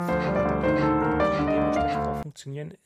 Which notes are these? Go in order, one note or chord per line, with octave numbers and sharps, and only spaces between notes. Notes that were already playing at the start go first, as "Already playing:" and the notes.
Already playing: F3
D2 C5
G3
D5
D2
D#3 C5
D#3 A4
D#2 A#4
G3 D5
D3
D#5
D2
D3 F5
D2